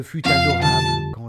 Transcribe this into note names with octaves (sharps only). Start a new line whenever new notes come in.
F2 F5
D3 G3 A5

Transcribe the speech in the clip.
fut adorable quand